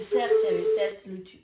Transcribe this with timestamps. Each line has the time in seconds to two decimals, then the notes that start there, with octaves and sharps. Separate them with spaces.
0.11 G#4
0.29 A4
0.64 A4